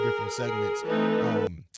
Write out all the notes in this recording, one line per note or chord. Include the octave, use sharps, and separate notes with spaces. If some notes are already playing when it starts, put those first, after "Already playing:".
Already playing: G#4 A#4
G#4 A#4
E3 A3 C4 D#4 A4 B4